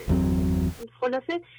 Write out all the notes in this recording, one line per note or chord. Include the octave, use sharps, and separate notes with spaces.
G1 E2 F#3 C4